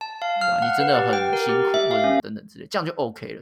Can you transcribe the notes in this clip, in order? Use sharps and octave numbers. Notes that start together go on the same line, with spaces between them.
A5
F5
F6
F#5
B4
G4
G5
A#4
G4
E5
F5
C#4